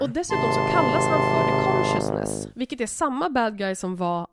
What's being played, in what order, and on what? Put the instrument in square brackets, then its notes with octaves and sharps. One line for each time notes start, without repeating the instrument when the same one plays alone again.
[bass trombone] G#1 [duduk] C3 [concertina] A5 C6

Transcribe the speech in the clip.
och dessutom så kallas han för The Consciousness, vilket är samma bad guy som var